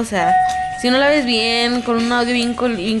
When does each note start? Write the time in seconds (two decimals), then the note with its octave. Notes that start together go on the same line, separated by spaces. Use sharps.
0.19 F#5 A#6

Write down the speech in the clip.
O sea, si no la ves bien, con un audio bien, cul- bien